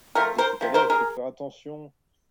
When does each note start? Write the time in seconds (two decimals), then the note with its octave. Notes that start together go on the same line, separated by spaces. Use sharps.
0.15 C3 F3 A3 A#4
0.38 A#4 C5
0.61 C3 F3
0.74 A#4 C5
0.90 G#4 A#4